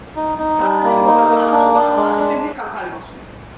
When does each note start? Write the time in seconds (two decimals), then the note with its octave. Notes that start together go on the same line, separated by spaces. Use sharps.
0.16 D#4
0.38 D#4
0.61 G3
0.84 A#3
1.06 D#4
1.29 A#3
1.52 D4
1.74 D4
1.96 G#3
2.19 D4